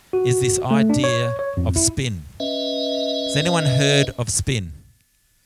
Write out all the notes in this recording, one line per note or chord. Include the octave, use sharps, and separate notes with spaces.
F#4
A3
D4
C#5
C#5
F2
E4
C#4 B4 D#5 E5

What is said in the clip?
is this idea of spin. Has anyone heard of spin?